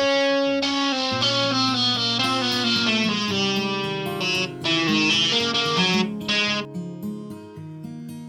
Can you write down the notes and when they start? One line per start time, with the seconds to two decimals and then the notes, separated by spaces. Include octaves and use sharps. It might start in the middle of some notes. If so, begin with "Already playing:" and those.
Already playing: C#4
0.62 C#4
0.92 C4
1.22 C#4
1.52 C4
1.74 B3
1.97 A#3
2.19 C4
2.41 B3
2.64 A#3
2.87 A3
3.09 G#3
3.31 G3
4.20 F#3
4.65 E3
4.87 D#3
5.10 E3
5.33 A#3
5.54 A#3
5.77 F#3
6.29 G#3